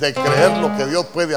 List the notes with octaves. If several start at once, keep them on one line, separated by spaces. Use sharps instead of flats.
C4
D3
G#3